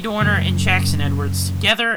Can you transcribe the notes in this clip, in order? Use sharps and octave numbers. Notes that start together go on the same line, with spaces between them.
F#2 A#2 C#3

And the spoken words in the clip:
Dorner and Jackson Edwards together